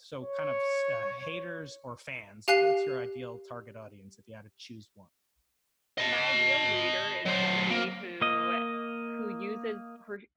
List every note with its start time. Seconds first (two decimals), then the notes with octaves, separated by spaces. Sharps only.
0.23 C#5
2.48 G4 F5 G#5 F#6 C7
5.98 D#5 A5
7.26 F#3 C5
7.70 A#3
8.22 A#3 D#5